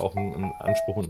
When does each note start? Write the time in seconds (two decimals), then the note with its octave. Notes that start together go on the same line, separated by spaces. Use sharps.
0.17 F#5
0.43 G#5
0.68 E5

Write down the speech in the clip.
auch ein, ein, Anspruch und